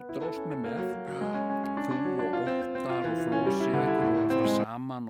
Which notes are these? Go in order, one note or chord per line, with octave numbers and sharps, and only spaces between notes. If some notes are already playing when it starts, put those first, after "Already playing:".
Already playing: B3
E4
A4
C#4
A4
A#3
F#3
F#3
F#3
G#3
C#4
C#4
C#4
D4
D4
F#3
D4
F4
C4
C4
C4
F4
E3
E3
C#4
G3
E4
D3
E4
A2
A2
C4
G#3